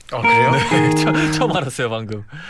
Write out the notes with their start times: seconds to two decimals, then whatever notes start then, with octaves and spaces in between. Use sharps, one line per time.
0.23 A#3 A#4
0.71 D#3 G#4